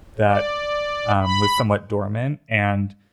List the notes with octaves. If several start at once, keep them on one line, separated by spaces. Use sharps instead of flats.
D5
B5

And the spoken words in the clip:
that um, was somewhat dormant, and